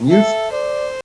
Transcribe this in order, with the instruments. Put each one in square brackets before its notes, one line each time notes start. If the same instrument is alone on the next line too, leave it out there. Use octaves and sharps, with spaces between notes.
[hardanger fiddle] A4 [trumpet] E5
[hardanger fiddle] C5 [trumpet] D5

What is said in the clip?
Nils?